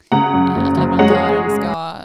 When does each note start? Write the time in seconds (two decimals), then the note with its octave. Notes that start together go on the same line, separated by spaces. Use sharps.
0.12 C#3 F#5 A#5
0.33 F#2
0.56 F#1
0.77 F#1
0.99 G#3 C#5 F#5
1.10 G#4 C#5